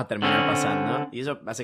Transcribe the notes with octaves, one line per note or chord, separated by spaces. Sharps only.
D3 C4 C#4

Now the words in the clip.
a terminar pasando. Y eso hace